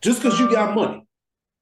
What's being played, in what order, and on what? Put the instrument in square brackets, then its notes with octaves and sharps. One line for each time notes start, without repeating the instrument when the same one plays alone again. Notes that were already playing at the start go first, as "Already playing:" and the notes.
[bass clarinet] G3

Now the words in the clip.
Just because you got money,